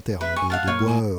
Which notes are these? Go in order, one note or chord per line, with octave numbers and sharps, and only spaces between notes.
B4 E5
G#5 C#6
F5 F#5 A5 F6
A#2 C#5
A2 A3 G#5